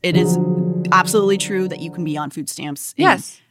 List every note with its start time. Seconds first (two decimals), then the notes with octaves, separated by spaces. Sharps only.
0.12 D3 F3 F#3 G#4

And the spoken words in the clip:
It is absolutely true that you can be on food stamps and Yes.